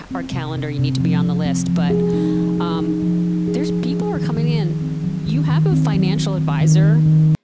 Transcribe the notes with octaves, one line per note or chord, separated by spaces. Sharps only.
C4
C3
C3
C3
F3
C3
C4
F3
G#4
D#4
F3
G#4
D#4
F3
D#4
G#4
F3
G#4
D#3
D#3
D#3
C4
F#3
D#3
D#3
C4
F#3
C4
D#3
D#3
D#3
D#3